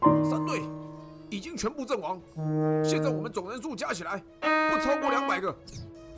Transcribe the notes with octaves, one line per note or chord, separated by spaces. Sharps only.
D#3 D5 A#5 C6
D#3
D#4
C#4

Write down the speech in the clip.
三队已经全部阵亡。现在我们总人数加起来不超过两百个。